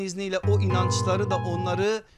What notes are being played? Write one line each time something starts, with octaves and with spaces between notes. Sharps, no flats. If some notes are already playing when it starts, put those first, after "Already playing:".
G2
A#2 B3 C6
G#5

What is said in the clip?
izniyle o inançları da onları